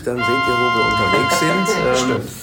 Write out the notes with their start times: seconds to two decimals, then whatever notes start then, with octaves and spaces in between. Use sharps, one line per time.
0.17 F5 C6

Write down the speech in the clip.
so dann seht ihr, wo wir unterwegs sind. ähm, Stimmt.